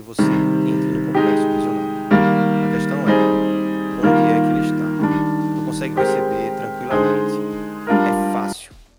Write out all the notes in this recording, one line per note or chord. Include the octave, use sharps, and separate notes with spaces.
C3 D#3 G3
G#3 D#4 G4
D#3 G3 A#3
G3 C4 D#4 G#4
D#3 G3 A#3 F4 A#4
D#3 G3 D4
G#3 C4 G4 A#4
D3 G#3 D#4 G#4 C5
G3 D4 F4 A#4